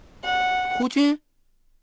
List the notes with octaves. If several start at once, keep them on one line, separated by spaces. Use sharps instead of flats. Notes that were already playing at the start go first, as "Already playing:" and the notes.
F#5